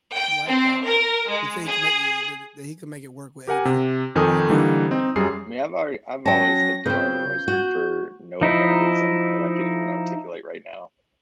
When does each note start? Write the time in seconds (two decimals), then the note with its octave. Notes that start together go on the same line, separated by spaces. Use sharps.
0.15 G5
0.48 C4
0.86 A#4
1.28 G#3
1.66 G#4
3.47 G4 A#4 F#5 G#5
3.65 C3
4.15 F2 D#3 A4 G#5 D#6
4.50 D3 E3 G3 A#3 D#4
4.91 C4 D#4
5.16 F#2 G3 G#4 C7
6.26 F#3 C#4 C5 G5 A5 A#6
6.86 C#3 C4 C#4 F4 B4 G6
7.48 F#4
8.41 F3 D#4 E4